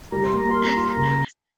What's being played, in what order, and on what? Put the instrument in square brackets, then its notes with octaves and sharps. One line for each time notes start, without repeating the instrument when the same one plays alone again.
[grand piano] G3 [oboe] A#5
[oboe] C6
[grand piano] A#3 [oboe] A#5
[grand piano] A#4 [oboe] C6
[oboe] A#5
[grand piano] F4 [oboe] C6
[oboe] A#5
[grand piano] C#3